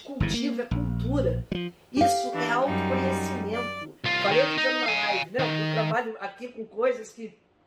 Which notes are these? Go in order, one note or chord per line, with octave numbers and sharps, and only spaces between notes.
G1 G#2 E3
A#3
A#1
F3 F#3
G4 F5
E3 D4
F#2 G3 D#4
D5
C2 F4
D#3
D#4
F5 G#5
D#3